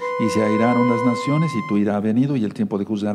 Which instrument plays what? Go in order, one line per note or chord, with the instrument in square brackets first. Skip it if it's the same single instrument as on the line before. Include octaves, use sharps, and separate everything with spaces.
[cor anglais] B4 [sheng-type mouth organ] C6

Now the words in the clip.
Y se airaron las naciones y tu ira ha venido y el tiempo de juzgar